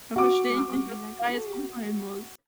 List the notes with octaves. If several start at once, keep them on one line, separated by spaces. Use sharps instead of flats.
F#4 D6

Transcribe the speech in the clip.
Dann verstehe Ja, ich und nicht, was sie sagt, da jetzt "Äh." umheilen muss.